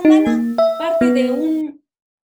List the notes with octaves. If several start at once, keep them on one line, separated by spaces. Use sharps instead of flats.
D#4
A#3
E5
B3